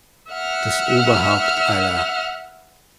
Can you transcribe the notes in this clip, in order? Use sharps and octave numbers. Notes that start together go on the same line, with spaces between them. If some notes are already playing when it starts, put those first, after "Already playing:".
E5 F#5 F6